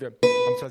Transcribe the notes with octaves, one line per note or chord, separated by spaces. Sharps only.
B4